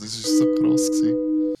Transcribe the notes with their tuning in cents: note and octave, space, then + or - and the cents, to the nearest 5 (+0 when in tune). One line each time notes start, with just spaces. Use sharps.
D#4 -15 B4 +0